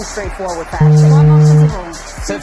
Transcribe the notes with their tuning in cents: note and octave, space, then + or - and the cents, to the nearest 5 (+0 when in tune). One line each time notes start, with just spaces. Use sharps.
D#3 -45